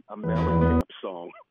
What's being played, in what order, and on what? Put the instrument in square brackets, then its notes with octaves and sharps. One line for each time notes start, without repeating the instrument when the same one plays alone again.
[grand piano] E2 [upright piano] B4
[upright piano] B4
[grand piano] E2
[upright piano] B3